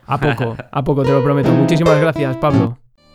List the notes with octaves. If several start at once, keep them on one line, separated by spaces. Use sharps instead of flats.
A#4 B4
E3 F3 G#3 C4 D#4 E4
G#4 A4 C5 D#5
E4
A2 F3 A#3 C#4